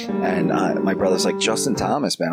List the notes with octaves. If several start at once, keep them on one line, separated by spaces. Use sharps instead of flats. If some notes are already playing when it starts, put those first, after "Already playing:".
Already playing: A#3
G3
F#3
D#3
D#3
F#3
G3
G3
G3
D3
C3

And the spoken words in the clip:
and uh, my brother's like Justin Thomas, man.